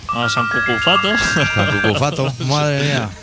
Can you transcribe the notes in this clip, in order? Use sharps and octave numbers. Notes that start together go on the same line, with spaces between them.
D6
F6
D6
G#6
C7
F7
D6
G#6
G6
D7
F7
G6